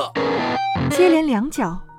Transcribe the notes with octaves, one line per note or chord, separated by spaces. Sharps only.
C#4 D4 G#4 A#4 B4
B3 E4 B4 D#5 G5 A5
G5
F2 A2 C3
D4 C#5